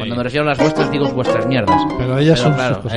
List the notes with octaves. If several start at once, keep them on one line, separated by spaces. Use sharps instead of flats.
D#4 G4 A#4
G#3 A#3 C#4
E3 A#3 C4 F4 C5 C#5
F#2 D3 D#3 G#5 B5
F#2 C3 C6
F#2 G3 C5 F5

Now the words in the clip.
Cuando me refiero a las vuestras, digo vuestras mierdas. Pero ellas son sus claro, cositas.